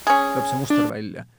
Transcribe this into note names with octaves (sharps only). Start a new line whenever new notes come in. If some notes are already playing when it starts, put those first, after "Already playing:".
C#4 G#4
D4